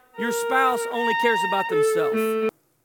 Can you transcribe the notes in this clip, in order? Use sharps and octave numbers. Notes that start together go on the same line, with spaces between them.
A#4
A#5
A4
A3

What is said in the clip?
your spouse only cares about themselves.